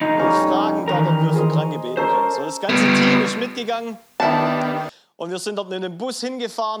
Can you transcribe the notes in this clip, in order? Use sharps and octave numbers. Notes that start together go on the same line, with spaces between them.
F2 D#4 D#5
G3 C#4 A#5
D#3 E3 A#4
G#4 C5 D#5
C#4 A4 A#4 C5
G3 B3
D#3 B3 D4 E4 G4 A5